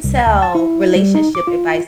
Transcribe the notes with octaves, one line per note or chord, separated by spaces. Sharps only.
C2
D2
A5
E4
G3
D#4
D6
F4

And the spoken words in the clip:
tell relationship advice